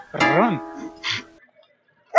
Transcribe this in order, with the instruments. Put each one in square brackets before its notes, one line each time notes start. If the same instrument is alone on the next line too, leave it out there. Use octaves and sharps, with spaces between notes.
[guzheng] E4 G#4 D5 F5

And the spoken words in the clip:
Ron.